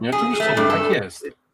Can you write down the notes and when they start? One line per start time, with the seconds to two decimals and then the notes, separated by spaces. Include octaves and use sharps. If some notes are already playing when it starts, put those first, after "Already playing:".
0.12 G#4
0.40 A3
0.57 G2
0.70 A4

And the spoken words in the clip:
Nie, oczywiście, że tak jest.